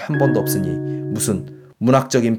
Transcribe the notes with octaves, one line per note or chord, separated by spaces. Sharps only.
C#3 D#4 F#4 G#6